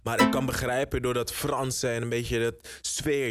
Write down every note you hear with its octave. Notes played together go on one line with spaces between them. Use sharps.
A3 C4 B5 E6 B6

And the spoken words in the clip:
Maar ik kan begrijpen door dat Franse en een beetje dat sfeer.